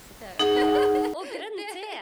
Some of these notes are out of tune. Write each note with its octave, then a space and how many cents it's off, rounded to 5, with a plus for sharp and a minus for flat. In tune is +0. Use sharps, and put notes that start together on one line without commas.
D#4 +0 G#4 +0 F#5 +0